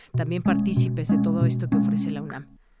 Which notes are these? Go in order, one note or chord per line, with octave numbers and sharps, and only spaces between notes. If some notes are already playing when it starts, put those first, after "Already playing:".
B2
G#3 C#4
B2
G#3 C#4
B2
G#3 C#4